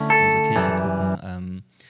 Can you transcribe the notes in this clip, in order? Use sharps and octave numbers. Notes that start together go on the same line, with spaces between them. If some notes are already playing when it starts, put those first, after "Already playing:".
Already playing: D3 A3 C#4 E4
A4
F#2 E3 G3